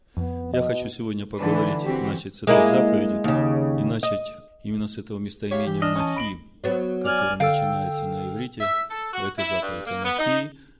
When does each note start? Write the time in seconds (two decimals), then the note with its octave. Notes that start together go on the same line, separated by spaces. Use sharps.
0.17 F2 B3
0.54 B2 D#5
1.37 D3 E3 D4 B4
1.84 E3 C4 F#4 G4
2.47 G#3 A#3 E4
3.24 D#2 C#3
4.03 D#5
5.51 G4 C#5 E5 F5
5.67 E3 G4
5.82 D4 D#5 F6
5.96 C#4 G#5 A5
6.16 B5 D7 F#7
6.64 F#3 B3
7.05 D5 G#5 F6
7.40 D3 A4 F5 G5 E6
8.61 E5
8.90 A4
9.13 F#4
9.39 E4
9.62 G2
9.87 A#3
10.04 B3
10.18 D#4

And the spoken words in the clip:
Я хочу сегодня поговорить, начать с этой заповеди и начать именно с этого местоимения Анахи, которым начинается на иврите эта заповедь Анахи